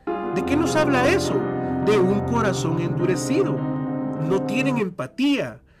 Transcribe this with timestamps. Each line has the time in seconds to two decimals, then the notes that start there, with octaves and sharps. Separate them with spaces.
0.07 G3 F4 G#4
0.22 B3
0.37 F2
0.51 C3
0.66 G3 F4 G#4
0.81 B3
0.95 F2 D4
1.10 C3
1.24 G3 D#4
1.39 B3
1.53 F2
1.68 C3
1.82 G3 D#4
1.97 B3
2.11 F2
2.27 C3
2.40 C4
2.55 D3
2.70 D3
2.84 G#3
2.99 C4 D#4
3.13 D3
3.28 D3
3.43 G#3
3.57 C4 D#4
3.72 D3
3.86 D3
4.01 G#3
4.16 C4
4.30 D3
4.45 D3
4.60 G#3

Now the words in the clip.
¿De qué nos habla eso? De un corazón endurecido. No tienen empatía,